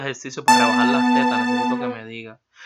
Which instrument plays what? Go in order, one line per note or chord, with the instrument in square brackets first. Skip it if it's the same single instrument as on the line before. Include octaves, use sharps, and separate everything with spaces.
[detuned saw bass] B3 [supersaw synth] A5